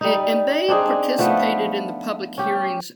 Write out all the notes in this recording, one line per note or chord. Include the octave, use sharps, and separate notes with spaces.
G3 D#4
C4 D4 D#4 G#4
F3 A3 B3 B4
C#4 G4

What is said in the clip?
And, and, they participated in the public hearings